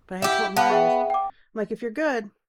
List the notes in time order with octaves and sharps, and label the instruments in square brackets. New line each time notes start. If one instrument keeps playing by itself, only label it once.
[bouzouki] E4 G4
[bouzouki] B3 [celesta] F5 A5 F#6
[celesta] G#4 E5 G5
G5 D6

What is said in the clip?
But I told Miles, I'm like, if you're good,